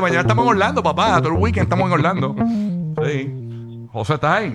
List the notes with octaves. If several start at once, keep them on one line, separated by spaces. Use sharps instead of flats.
C3
A#2
C3
F#2
F2
F#2
F2
C3
F#2
F2
F#2
A#2
C3
C#3
F3
F#3
G#3
A#3
G#3
F3
D#3
D#3
C#3
C3
A#2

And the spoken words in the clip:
Mañana estamos en Orlando, papá. Todo el weekend estamos en Orlando. Sí. José, ¿estás ahí?